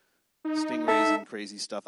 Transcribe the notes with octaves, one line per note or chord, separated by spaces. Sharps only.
D#4
A4 E5